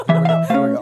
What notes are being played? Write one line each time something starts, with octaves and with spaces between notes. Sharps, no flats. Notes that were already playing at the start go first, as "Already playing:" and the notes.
E3 E5
F5
E5
A3 C#4 F5